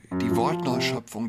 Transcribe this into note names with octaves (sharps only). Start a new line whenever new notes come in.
F#2
F3
F3
C3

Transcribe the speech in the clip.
die Wortneuschöpfung